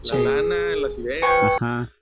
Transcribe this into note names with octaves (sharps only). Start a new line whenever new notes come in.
G#4
B4 G5 G#5 C#6 C#7